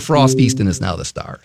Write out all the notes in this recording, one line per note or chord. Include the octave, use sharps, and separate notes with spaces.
C3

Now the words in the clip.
Frost Easton is now the star.